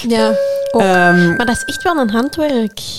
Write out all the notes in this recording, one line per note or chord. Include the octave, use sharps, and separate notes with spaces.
C#5
G6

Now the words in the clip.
Ja, ook. Maar dat is echt wel een handwerk.